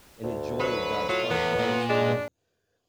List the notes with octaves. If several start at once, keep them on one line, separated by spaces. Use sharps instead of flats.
D2
F#3 B4
A2 F#3 F4
E2 B3
A#2
G#3 D4